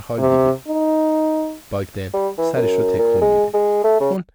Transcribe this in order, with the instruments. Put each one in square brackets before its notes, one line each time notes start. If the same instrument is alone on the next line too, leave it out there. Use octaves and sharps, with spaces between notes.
[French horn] C3
D#4
[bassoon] G3
E3
F#2
A#2
G#3
G#3
A3
C#3